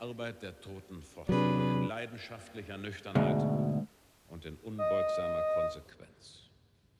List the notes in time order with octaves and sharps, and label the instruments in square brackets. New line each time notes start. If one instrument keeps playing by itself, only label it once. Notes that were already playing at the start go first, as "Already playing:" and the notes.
[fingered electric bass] C3 F#3 [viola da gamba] D4 G#4 B4
[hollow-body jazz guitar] D2 G#2 B2
[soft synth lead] D#5